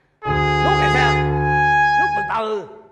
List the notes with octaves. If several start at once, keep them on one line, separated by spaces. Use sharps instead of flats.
D2 G#4
G#5